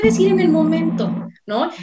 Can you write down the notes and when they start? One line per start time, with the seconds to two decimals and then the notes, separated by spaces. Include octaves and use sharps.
0.04 F3 A3 A#3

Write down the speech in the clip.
decir en el momento, ¿no?